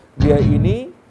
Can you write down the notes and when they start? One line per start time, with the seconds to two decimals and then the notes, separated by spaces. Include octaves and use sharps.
0.20 E1 C2 G2
0.39 B1 G#2 C#3 A3